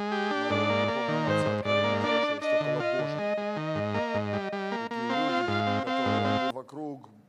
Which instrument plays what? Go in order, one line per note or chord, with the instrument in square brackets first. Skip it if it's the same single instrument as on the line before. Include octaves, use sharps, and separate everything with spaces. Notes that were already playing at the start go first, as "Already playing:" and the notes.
Already playing: [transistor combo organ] G#3
G4
D4
[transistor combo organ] G#2 [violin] D5
[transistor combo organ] A#3
A#3
D#3
[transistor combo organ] G#2 [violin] C5
[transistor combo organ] G#2
[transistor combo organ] G#2 [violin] D5
[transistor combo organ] A#3
[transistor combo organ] D4 [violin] D5
[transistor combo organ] D4
[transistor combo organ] D4 [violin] D#5
[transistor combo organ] D3
[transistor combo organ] F4 [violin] D#5
[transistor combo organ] D3
[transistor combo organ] G#3 [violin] D#5
[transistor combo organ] G#3
[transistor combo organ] D#3 [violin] D#5
[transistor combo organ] G#2
A#3
G#2
G3
G3
A#3
A#3
[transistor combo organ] C4 [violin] F5
[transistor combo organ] F4
[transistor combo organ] G#2 [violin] F5
[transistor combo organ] C4
[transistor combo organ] C4 [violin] F5
[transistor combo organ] G#2
C4